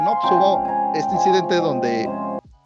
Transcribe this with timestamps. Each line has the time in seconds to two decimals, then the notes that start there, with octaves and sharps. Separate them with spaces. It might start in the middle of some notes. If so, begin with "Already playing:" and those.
Already playing: F5 G#5
0.12 C6
0.23 C3 F3 G#3 C#4 G5 A#5
0.65 G5 G#5 A#5
1.03 G5
1.13 C3 F3 G#3 C#4 F5 G#5
1.59 D#5 G5
2.05 C3 F3 G#3 C#4 C5 D#5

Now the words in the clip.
no, pues hubo este incidente donde